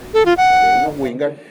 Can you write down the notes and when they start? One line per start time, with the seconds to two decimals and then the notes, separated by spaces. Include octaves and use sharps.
0.14 A4
0.26 F4
0.37 F#5